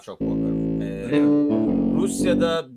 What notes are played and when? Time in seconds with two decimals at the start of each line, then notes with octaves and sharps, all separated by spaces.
0.21 A1
1.12 D3
1.49 A2
1.67 F#1
2.19 G1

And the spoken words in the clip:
çok korkarım. E, Öyle mi? Rusya'da